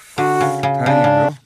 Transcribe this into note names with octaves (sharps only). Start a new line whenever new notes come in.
D3 F#4
C#3
C#3
C#3 D4
C#3